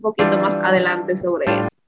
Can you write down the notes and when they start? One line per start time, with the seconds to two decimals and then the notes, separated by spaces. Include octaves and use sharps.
0.19 E3 G3 D4 F4
1.47 A2 G3 D4 F4